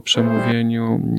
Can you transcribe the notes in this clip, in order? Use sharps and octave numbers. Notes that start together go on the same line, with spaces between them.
B3 E4 G#4 C5
A3
G3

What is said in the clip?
przemówieniu